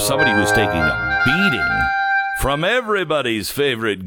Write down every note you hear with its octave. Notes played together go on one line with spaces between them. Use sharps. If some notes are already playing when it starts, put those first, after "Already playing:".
Already playing: G#2
G5
G5
F5
G5
F5
G5
F5
F5
G5